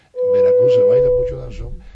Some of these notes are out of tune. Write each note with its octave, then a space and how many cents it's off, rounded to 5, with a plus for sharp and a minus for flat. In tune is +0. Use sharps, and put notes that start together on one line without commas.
B4 +10